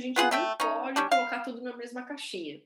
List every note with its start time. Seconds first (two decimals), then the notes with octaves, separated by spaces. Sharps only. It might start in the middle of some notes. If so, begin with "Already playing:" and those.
0.16 B3 F4 G#4 F#5
0.31 A3 E5 G5
0.60 C#4 D#4
0.96 G3 C#4 D4
1.12 F5